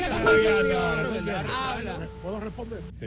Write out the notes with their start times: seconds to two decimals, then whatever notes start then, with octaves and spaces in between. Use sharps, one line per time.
0.23 A4 F6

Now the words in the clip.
la conversación. Habla. ¿Me- ¿Puedo responder? Sí,